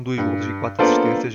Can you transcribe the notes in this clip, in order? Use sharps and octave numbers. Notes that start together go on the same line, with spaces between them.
G2
A#3 B3 D4 F4 A4 C5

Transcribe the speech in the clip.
dois golos e quatro assistências.